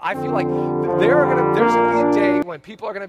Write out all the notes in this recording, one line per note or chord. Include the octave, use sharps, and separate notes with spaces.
F2 D3 C4
G3
F2 D3 F3
G3
A#1 A#2 A#3
D4